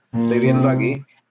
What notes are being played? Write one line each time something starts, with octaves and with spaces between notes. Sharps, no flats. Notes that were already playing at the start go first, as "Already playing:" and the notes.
A#2
C3